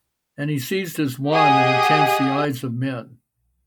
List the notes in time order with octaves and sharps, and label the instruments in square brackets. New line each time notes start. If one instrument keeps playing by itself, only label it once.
[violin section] G4 G#4 D#5 F#5 D#6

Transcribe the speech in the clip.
and he seized his wand and enchants the eyes of men.